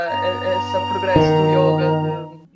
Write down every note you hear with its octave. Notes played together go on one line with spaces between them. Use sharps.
G2 B3 A#5
D#3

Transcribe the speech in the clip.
essa progresso do yoga, de,